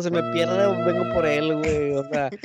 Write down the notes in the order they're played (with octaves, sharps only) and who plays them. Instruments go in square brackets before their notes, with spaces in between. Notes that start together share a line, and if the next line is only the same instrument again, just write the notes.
[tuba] A#2 [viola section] E5